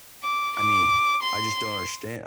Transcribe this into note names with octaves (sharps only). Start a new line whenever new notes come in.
D6
D6
C6